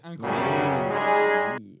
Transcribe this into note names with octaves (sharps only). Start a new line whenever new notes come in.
C#2 F#2 C#3 E3 F#3 G3
G3 G#3 D#4 G#4